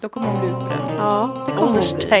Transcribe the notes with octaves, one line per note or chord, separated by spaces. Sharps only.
C4
B2 G3 B3 C#4
C4
C4
C4
D3 D4
C#4
D#3 D#4
C#4
C4
C4
C4
D3 D4
C4
F2 D3 F3 C#4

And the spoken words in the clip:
då kommer hon bli utbränd. Ja, det kommer hon Oldest bli.